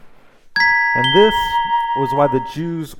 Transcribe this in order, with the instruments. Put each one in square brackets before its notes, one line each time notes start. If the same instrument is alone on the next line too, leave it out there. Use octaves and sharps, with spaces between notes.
[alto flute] A#5 [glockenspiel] G#6 B6
[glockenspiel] G7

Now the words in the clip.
And this was why the Jews